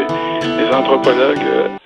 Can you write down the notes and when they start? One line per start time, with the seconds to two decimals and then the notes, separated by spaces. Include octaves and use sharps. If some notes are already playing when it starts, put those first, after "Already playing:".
Already playing: B3 E4 A4
0.09 E3
0.41 B3 E4 A4
0.72 G3
1.04 D4 F#4 B4
1.36 G3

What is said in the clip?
Les, anthropologues euh,